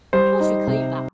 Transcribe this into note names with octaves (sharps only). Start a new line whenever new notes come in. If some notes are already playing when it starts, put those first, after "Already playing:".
G3 C5
D#4
C3